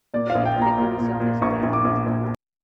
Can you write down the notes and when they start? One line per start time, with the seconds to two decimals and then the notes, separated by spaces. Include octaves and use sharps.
0.14 A#2 D5
0.30 F5
0.35 A#1
0.45 G5
0.57 A#2
0.62 A#5
0.78 A#2
0.98 A#2
1.20 A#2
1.42 A#1 C#6
1.63 A#1
1.73 D6
1.85 A#1
2.06 A#1